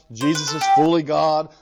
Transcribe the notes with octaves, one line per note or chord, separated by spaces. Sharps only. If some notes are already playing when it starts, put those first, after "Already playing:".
C5
B4
A4
G4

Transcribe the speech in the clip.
Jesus is fully God.